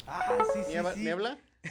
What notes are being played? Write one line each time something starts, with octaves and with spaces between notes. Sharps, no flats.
F#5
B4
A4
C#5